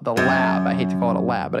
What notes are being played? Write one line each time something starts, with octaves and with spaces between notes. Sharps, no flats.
F#2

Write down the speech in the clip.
the lab. I hate to call it a lab, but